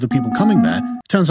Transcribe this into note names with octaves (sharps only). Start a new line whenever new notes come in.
B3
B3
C#4
A#3
B3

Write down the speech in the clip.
the people coming there, turns